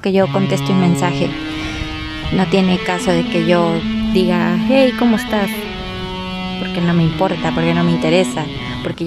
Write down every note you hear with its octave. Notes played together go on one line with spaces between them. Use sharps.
C#3
D#3
D#3
E3
F#3
A3
B3
A3
G#3
A3
A3
B3
A3
A3
G#3
F#3
F#3
E3
D#3
B2
C#3
B2